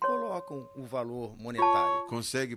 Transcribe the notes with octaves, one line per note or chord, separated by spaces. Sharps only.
C#5 C6
F4 C#5 A5